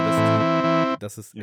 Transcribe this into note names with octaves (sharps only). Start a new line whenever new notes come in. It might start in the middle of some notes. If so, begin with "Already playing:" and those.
Already playing: E3 C4 E4
A2
E3
E3